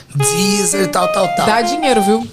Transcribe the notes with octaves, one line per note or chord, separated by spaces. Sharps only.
G#4
D4
D#5
F5
F4
G5